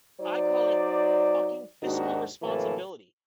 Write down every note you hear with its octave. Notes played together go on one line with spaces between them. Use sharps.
F#3 D#4 C5 D5
D#2 G#2 D#3 D4 F#4
A2 C3 E3 F#3 A#3 A4